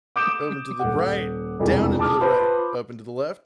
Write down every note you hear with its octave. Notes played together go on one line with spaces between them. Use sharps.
D6 D#6 G6 D7 E7
D#1 F#5
E1 C2 F2 G#4
A5 D6 D#6 F6
F4 B4 C5 A5